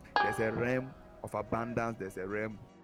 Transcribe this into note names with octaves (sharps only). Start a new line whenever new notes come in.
G4 G#4